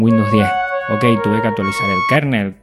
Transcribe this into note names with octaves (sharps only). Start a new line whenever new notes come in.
C#5
F#5
C#5
A#4
C#6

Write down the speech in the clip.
Windows 10. Ok, tuve que actualizar el kernel,